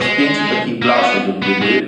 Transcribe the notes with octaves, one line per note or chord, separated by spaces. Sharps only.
G#3
A#3
C#4
B3
B3
G#3